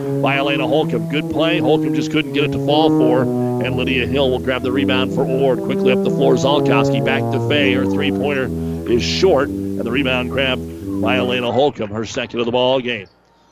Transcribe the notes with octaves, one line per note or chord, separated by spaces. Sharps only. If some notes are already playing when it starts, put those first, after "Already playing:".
Already playing: C#3
D#3
E3
D#3
C#3
D#3
B2
E2
G2
E3
G3
E3
C#3
A#2
G2
E2
E2
G2
E2
G2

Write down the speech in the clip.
by Elena Holcomb. Good play. Holcomb just couldn't get it to fall for. And Lydia Hill will grab the rebound for Ord. Quickly up the floor. Zolkowski back to Fay. Her three pointer is short, and the rebound grabbed by Elena Holcomb, her second of the ball game.